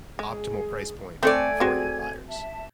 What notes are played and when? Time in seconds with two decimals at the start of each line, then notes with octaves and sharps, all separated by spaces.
0.19 G#3 G#4
1.23 A3 C4 A4 D5 G#5 G#6
1.60 C4 F#4 G#4
2.26 E5 A5